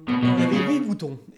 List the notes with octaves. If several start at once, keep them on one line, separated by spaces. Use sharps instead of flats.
B2
B2
B2
C#3